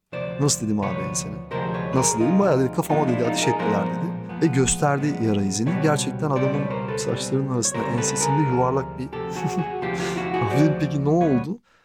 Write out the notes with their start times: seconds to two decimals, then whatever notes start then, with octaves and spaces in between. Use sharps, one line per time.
0.12 D2 C3 F3 C5 D5
0.82 D2 C3 F3 B4 C#5
1.51 D2 C3 F3 G#3 A#4 C5
1.74 B4 C#5
1.93 B4
1.97 G#4 A#4
2.20 D2 C3 F3 G#3 D#4 F4
2.89 A#2 F3 G#3 B3 D#4 F4
3.07 D4 E4
3.24 D#4 F4
3.42 G#4 A#4
3.59 A#2 F3 G#3 B3 A#4 C5
4.29 A#2 F3 G#3 B3
4.97 A#2 F3 G#3 B3
5.66 C#2 B2 G3 C4 B4 C#5
6.36 C#2 B2 G3 C4 C5 D5
6.54 B4 C#5
6.70 A#4 C5
6.88 A4 B4
7.05 C#2 B2 G3 C4
7.65 C#5
7.74 C#2 B2 G3 C4 A#4 C5
7.98 A4 B4
8.21 G#4 A#4
8.44 D2 C3 F3
9.13 D2 C3 F3 G4 A4
9.36 F#4 G#4
9.59 F#4 G#4
9.82 D2 C3 F3 F4 G4
10.00 F4 G4
10.16 E4 F#4
10.34 F#4 G#4
10.51 D2 C3 F3 C5 D5
11.20 D2 D3 G3 B3 B4 C#5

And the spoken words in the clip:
Nasıl dedim abi ensene? Nasıl dedim? Bayağı dedi kafama dedi ateş ettiler dedi. Ve gösterdi yara izini. Gerçekten adamın saçlarının arasında ensesinde yuvarlak bir... abi dedim peki ne oldu?